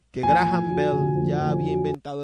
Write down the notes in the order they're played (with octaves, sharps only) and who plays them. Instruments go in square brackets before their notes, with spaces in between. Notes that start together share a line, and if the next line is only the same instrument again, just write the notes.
[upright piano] F2 [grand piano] G#5
[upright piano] F2
F#3
D3
F2
F2
F#3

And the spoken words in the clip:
que Graham Bell ya había inventado